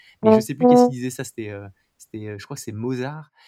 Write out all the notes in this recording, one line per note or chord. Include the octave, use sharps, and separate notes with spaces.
A3
B3